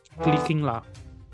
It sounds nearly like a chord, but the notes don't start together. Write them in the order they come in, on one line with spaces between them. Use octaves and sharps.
E3 D3 B3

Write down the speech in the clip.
Cliquem lá.